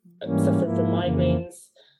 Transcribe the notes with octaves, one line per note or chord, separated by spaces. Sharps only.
G#2 E3 G3 A#3 C#4
G#2 F3 A#3 E4
F2 C#3 E3 A#3